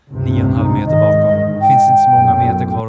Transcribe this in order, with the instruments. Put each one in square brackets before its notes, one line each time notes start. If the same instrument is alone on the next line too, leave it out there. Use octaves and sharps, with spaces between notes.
[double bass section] C#2 G2 C3
[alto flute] D#4
[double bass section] G#2 D#3 [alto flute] D#5
[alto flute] G5
[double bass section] B1 F#2 A2